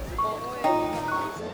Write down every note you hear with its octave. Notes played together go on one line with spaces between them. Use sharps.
C#6
D#4 F4 C#5 G5
C#6 F#6